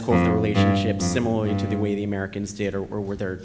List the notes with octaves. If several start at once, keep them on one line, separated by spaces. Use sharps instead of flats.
F2
G2
F2
G2